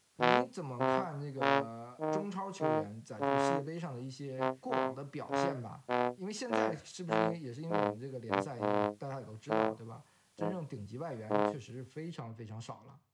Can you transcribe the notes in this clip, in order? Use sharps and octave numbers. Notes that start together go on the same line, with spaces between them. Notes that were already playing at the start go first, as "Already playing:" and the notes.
B2
C3
C#3
D#3
D#3
C#3
C3
C3
C#3
B2
A2
A2
G#2
G2
G#2
A2
G#2
G#2